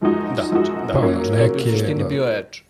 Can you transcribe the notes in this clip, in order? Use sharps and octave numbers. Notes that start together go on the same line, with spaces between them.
F#2 F3 G#3 D#4 F#4
F#2 F3 G#3 D#4 F#4
A#2 F#3 A#3 C#4